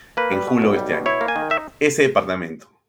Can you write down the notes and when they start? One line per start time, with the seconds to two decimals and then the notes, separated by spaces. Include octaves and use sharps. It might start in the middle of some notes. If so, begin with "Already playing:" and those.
0.17 A#3 B4
0.32 G3
0.47 B2
0.62 B1
0.76 G3
0.92 B2
1.06 E4 C#5
1.21 A#3
1.28 G#5
1.36 D#3
1.50 D#4 E5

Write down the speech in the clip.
en julio de este año. Ese departamento